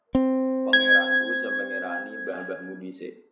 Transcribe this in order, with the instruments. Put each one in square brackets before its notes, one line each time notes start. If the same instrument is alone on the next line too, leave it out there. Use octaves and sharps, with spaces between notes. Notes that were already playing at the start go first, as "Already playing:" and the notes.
[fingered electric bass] C4
[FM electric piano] G#6